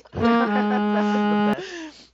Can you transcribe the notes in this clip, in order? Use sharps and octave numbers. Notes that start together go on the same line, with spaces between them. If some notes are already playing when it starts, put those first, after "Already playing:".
A#3
G#3